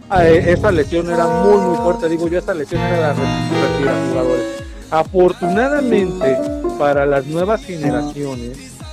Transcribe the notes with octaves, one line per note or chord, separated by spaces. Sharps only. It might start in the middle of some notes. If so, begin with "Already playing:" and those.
D1 F#2 C#3
A#3 B4
A#2 E3 A#3 A5
B2 D#4 F5
E4 G4 G#4 A#4 B4
C#4 E4 E5 F#6
C#5
F5
D4
F#3
E5
D4
F4
D3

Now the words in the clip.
eh, esa lesión era muy, muy fuerte. Digo yo, esa lesión era la retira jugadores. Afortunadamente para las nuevas generaciones